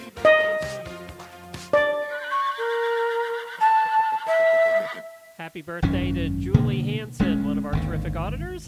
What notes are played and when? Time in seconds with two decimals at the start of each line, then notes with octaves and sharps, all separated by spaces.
0.25 D#5
1.73 D5
2.31 C#6
2.58 A#4
3.61 A5
4.27 E5
5.82 G#1 F#2 D#3 C#4
6.54 B2 D3 D#3 A#3
7.19 D#1 G#3 A#3 C#4
7.73 G#1 D#2 D3